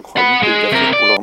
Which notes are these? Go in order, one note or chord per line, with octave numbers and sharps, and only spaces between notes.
F#5 B5
G#3
C3 A#4
D5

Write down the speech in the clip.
crois, huit pays d'Afrique, pour leur